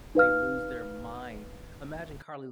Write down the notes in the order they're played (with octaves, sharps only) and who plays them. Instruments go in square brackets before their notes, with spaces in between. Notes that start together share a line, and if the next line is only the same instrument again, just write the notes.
[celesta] D#4 B4 F5 F6